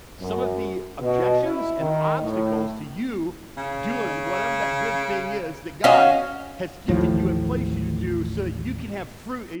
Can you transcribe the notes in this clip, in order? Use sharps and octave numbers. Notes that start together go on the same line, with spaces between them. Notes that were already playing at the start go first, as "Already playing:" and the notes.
F#2
B2
E4
D#3
A2
C#3
C#4 F#4 D#5 F5
A1 D#2 A2 F3